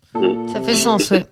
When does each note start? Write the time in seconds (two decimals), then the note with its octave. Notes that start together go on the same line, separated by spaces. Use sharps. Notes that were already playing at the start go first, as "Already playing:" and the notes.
0.15 A#2 A4
0.55 C3
0.73 A3
0.84 A#3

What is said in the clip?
Mm. Ça fait sens, ouais.